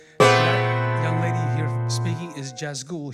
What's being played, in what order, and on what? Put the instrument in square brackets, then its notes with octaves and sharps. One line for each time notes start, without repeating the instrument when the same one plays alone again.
[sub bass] A#2 [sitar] A3 B3 C4 [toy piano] G#4 [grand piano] C5 F#5